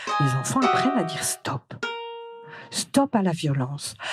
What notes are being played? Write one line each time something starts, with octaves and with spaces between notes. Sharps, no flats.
C5 D#5 G#5
F#4 G4 D#5 E5
A#4